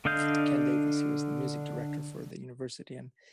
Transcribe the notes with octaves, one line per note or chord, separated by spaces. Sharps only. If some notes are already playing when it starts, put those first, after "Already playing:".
D3 D4 D#5 F5 G6